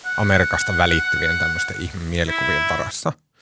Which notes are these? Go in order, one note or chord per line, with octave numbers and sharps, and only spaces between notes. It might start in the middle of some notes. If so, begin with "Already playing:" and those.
F#5
E4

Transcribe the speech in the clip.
Amerikasta välittyvien tämmöisten ihme mielikuvien varassa.